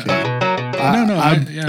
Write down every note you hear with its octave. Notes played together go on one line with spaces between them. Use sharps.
F#3 C#4 E4
B2
F#3 A#3
B2
F#3 A#3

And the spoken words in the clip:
okay. no, no, I, I, yeah.